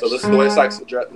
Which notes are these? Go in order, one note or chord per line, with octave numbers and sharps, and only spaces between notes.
G#3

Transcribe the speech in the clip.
So this is the White Sox address.